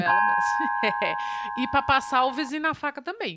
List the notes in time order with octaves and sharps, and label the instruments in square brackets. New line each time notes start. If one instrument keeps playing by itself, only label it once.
[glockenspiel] G#5 A#5 C6 G6 G#6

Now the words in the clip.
Ela mesmo. É. E para passar o vizinho na faca também.